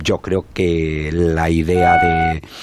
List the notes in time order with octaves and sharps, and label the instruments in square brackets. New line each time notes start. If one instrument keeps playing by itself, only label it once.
[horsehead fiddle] F#5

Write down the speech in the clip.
yo creo que la idea de,